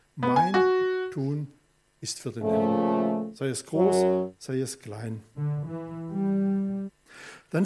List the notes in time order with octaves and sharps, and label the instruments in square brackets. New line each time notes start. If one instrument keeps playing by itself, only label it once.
[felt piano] B3
G#5
F#4
[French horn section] A#2 C#3 F3 A3
F#2 F#3
[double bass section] D3
E3
G3